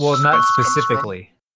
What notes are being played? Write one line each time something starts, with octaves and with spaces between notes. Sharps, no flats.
E6
F#6
C#6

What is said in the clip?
Well, not suspense comes from? specifically.